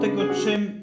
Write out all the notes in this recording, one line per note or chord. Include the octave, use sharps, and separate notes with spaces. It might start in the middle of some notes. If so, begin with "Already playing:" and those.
Already playing: C#3 G#3 B3 D4
G#4
F#4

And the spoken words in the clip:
tego, czym